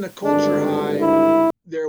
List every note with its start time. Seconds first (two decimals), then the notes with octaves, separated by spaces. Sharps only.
0.24 G#1 G2 D3 D4
0.99 E4